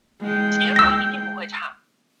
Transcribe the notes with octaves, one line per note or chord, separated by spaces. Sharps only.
G#3 G5
E6 A#6